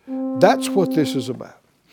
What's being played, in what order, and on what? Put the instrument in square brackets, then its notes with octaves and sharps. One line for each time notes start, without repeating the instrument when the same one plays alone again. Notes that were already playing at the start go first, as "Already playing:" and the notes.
[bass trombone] C4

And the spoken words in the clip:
That's what this is about.